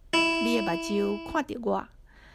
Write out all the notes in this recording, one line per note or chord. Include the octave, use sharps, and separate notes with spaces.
E4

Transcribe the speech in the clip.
你诶目睭看着我，